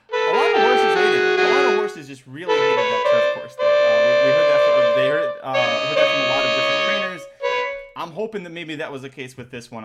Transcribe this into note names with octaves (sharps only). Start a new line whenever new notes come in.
A4 B4
G#4 A#4
G4 A4
F#4 G#4
F#4 G#4
A4 B4
B4 C#5
C5 D5
C5 D5
C#5 D#5
C#5 D#5
B4 C#5